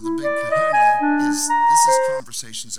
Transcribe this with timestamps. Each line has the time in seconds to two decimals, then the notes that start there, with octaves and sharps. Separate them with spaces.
0.02 E4
0.23 D5
0.51 D#5
0.73 G#5
1.02 D4
1.50 A#5
1.88 C5